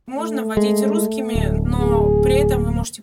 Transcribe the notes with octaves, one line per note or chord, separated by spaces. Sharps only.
A3
G#3
D1
G#4